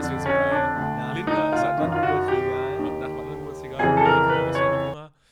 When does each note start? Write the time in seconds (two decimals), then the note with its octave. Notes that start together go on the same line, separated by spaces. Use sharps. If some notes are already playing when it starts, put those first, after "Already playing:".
Already playing: F2 D3 D4
0.26 C#4
0.51 D4
0.76 D2 D3
1.27 D#4
1.52 F4
1.78 F#2 D#3
1.92 F4
2.03 F#4
2.28 G4
2.79 D#2 D#3
3.79 F2 C#3 E3 G#4
3.97 A4
4.05 A#4
4.29 B4
4.55 C#5